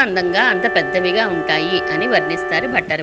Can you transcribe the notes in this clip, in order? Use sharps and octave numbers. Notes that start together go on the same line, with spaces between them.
F#4 G4 A4 D5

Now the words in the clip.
అందంగా అంత పెద్దవిగా ఉంటాయి అని వర్ణిస్తారు భట్టర్